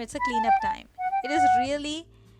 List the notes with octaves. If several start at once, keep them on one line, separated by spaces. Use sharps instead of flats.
B5
A5
G5
A5
F#5
G5
F#5